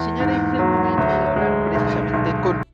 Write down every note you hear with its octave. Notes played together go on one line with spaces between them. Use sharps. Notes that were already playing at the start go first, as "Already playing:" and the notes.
Already playing: E2
G#2
F#3
D2
G#3
B1
B1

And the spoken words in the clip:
señores, es el momento de hablar precisamente con